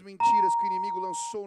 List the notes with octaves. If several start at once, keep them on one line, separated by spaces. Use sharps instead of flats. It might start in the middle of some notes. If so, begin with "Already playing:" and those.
A#5